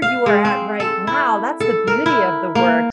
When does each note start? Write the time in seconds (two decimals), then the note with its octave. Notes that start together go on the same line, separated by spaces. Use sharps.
0.02 F5
0.26 G#3
0.45 C4
0.80 A4
1.07 E4
1.60 A4
1.87 A#4
2.06 E4
2.55 A#3